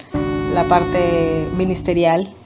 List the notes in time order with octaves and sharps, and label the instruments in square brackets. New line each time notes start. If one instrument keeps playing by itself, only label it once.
[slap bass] G#1 C#2 [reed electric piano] D4 [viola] F#4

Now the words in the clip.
la parte ministerial,